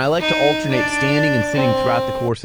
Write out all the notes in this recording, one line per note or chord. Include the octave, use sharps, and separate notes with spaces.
D#4
D4 D5
C4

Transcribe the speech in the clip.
I like to alternate standing and sitting throughout the course